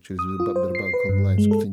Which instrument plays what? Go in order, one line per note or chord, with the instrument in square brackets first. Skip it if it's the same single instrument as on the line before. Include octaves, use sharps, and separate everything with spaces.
[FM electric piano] D#6
F4
C5
C7
B4
G2
G#3
A4